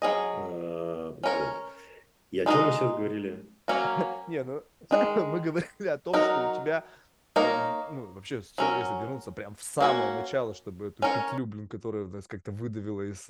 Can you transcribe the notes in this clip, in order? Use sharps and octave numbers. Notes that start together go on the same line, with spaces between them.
F#3 C#4 G#4 D#5
C#4 A#4 C#5
G#3 D#4 F#4 A#4 D#5
F#3 A#3 C#4 F#4
D#3 G#3
F#3 D#4 F#4 A#4
A#3 D#4 A#4 C#5
F#3 C#4 A#4
A#3 C#4 F#4 C#5
C#4 A#4 C#5